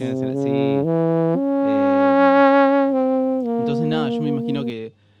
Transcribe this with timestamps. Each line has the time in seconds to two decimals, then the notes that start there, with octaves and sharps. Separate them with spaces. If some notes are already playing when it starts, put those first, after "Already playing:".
Already playing: C3
0.33 C#3
0.84 E3
1.36 C#4
2.93 C4
3.45 A#3